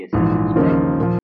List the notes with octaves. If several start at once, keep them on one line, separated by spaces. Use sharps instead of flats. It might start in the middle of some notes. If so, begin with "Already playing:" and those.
A#1 G#2 E3
D#2 C#3 F3 A#3 D#4
A#2 F3